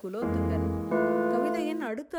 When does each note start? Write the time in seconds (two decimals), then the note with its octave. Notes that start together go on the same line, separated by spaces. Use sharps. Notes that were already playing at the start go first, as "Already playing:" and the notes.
0.22 F2 E3 G#3 A#3
0.91 A3 F4 B4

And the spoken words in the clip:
குலோத்துங்கன் கவிதையின் அடுத்த